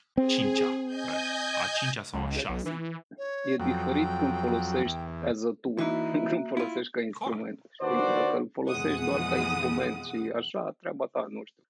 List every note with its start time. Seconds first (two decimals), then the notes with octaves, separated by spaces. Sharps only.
0.17 C4 G#4
0.85 D#5 G#5 G6
2.14 C#2
2.49 B1
2.66 E3
3.18 C#5
3.60 F2 F#3 G5
4.85 E2
5.79 E3 A#3 D#4 E4 F#4 E5
6.57 E4 F4
7.80 D#2 D4 F#4 B4 C5 D5
8.69 F2 B2 E3 G#3 F#5 D#6